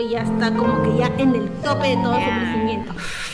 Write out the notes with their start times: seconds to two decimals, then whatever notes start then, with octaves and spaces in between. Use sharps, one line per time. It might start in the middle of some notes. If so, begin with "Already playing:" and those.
Already playing: A#4
0.13 C3 F3 A3
0.55 A#4
0.63 F2 D#3 F#3 A3 C5
1.13 C3 F3 C4
1.63 A2 F#3 A#3 C#4 D#5
1.80 A5
1.96 A#5
2.13 F#2 D#3 A#3 C#4 A5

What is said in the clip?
ya está como que ya en el tope de todo su Ya. crecimiento.